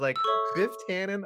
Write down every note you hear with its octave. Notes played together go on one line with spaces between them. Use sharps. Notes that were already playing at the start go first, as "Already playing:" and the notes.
E6
A4 C#5 E5 C#6